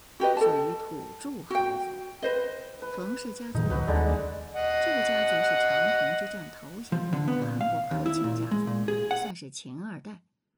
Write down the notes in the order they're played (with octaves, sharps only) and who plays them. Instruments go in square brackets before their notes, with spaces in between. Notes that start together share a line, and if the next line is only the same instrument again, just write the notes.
[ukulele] F#4 G4 B4 D#5
A4 A5
F#4 G5
B4 C5 D#5
[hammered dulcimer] B4
[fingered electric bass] A#2 D#3 F#3 [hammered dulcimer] D#4
[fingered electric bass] C#2 [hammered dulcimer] F#3 B4
[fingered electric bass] D#2 [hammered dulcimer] D3 G3 G#3
[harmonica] D#5 F#5
[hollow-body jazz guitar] F3
D3
B3
A#2
F5
D#2
E4
A#2
G#3
A#2
G#4
F#5